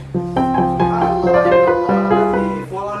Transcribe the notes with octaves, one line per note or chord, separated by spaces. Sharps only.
F3
C4 G5
G#5
F3 G5
F3 G#5
F4 G5
F3 C5
D5
F4
C5
F4 B4
G3 B4
F4 G#4
G3 B4